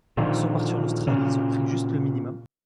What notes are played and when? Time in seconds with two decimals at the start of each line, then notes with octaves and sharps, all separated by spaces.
0.17 A#2 D3 D#3 F3
1.07 A#2 C#3